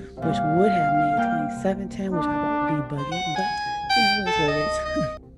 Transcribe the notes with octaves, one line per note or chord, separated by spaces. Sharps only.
A#2 G3 F5
A#3 G5 G6
D4
C5
F#5
G#5
G5
A4
D#5
D#5